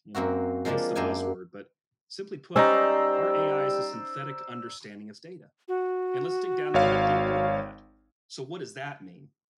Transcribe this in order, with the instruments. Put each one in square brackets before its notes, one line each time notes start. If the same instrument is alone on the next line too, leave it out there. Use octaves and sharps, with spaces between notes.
[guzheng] F#2 A#3 C4 F#4
F3 G#3 A#3 D4 F4
F#2 A#3 D4 G5 G#5
[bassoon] G3 [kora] C#4 D#4 [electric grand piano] C5 D5 A#5 [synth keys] E6
[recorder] F#4
[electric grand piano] G#1 C#5 F5